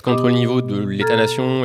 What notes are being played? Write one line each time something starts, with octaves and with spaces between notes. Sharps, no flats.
B2 B3 G4 D#5 D6
A4 A#5 F6 G#6 A6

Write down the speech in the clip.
qu'entre le niveau de l'État-nation